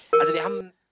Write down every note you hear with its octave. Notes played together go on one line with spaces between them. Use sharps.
A#4